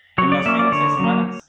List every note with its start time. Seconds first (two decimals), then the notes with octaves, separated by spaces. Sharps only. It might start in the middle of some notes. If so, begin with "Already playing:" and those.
0.18 F#3 C#5
0.32 D5
0.46 A#3 C#4 E5
0.59 D5
0.72 D3 C#5
1.00 F#3 A#3